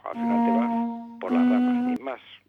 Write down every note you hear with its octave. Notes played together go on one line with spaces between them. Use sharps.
A#3
B3